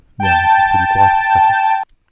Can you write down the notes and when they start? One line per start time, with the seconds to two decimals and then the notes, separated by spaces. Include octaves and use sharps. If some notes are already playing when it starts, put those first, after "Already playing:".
0.20 G5 A5